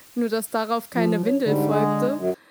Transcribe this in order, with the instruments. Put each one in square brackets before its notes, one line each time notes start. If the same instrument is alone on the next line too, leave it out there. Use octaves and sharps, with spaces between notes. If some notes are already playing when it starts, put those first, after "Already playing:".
[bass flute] F3
C#5
[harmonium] G#2 G3 [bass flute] D3
[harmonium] G#3 G#4
F#2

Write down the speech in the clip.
Nur, dass darauf keine Windel folgte.